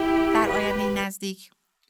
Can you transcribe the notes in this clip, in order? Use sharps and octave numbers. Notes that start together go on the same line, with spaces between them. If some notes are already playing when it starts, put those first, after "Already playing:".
Already playing: E4 G4
G4 B4